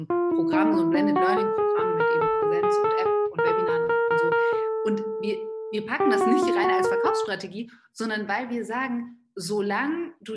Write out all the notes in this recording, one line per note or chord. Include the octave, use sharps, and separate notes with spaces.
F4
E4
D#4
E4
D4
F#4
A4
G#4
A4
A#4
A4
G#4
G#4
A4
G#4
A#4
A4
A#4
A#4
A#4
A#4
A4
G4
F#4
F4
F#4
A#4
A4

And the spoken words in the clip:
ein Programm, so ein Blended Learning Programm mit eben Präsenz und App und Webinaren und so. Und wir, wir packen das nicht rein als Verkaufsstrategie, sondern weil wir sagen, solange du